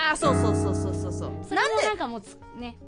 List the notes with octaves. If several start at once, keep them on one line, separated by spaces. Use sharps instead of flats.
F#2 D#3 G#3 E5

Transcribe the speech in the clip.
あ、そうそうそうそうそうそう。なんでなんかもうつ、ね。